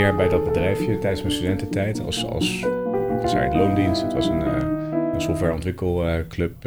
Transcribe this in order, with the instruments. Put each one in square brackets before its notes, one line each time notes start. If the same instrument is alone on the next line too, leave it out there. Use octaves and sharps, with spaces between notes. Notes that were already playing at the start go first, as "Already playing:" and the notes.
Already playing: [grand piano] G#4
[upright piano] D#3
[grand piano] A4
[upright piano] D#3
[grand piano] A4
[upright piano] A#3
F#3
D4
D4
A#3
F#3
A#3
A#2
F#3
[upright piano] B3 [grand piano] B4
[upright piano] A#2
[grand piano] G4
[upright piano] A#2
[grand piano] F4
[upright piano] G3
[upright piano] A#2 [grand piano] D#4
[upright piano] G3
[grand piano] E4
[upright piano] B3
[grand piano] E4
[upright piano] G3
[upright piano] D#3 [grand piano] D#4
[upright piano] D#3
[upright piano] B3 [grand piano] E4
[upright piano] D#3